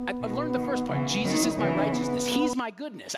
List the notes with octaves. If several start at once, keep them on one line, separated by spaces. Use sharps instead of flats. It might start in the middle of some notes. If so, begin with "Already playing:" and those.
Already playing: B3
B2 D#3
B2 D#3
C#3 E3
D#3 F#3 C#4
D#4
E4
D#4
C#3 E3 B3
C#4
D#4
C#4
B3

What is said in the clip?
I learned the first part. Jesus is my righteousness. He's my goodness.